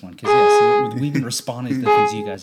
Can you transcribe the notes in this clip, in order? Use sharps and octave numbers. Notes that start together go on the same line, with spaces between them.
G#4
G#4